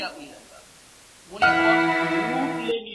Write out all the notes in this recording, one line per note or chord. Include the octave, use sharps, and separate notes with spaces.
E3 E4 F#5 F6